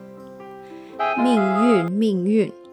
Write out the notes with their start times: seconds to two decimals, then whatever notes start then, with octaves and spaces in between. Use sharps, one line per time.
0.99 G#4 E5 G5 G#5
1.18 G#3 F4
1.36 G#4 E5 F5
1.52 D#6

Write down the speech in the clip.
命运，命运，